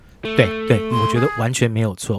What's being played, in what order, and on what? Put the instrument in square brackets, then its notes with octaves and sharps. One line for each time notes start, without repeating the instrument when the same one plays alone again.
[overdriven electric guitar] A3
[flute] C6
G#4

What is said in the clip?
对对，我觉得完全没有错。